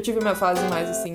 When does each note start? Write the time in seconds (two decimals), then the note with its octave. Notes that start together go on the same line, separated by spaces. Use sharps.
0.21 B4
0.55 G#2 G#3 B3 G4 G#4 C5
0.68 C3 A3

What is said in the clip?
tive minha fase mais assim,